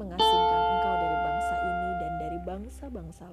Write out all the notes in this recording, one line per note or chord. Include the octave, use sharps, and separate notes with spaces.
A4 F5